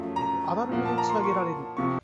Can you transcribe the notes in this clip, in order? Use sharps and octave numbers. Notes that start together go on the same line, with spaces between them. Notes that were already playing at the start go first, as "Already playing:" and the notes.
Already playing: F#2 F3 A3
A#5
A#2 F3 A#3 F#5
A5
A#5
C6
C#6
C3 F3 C#6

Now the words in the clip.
えっと、アナログで繋げられる、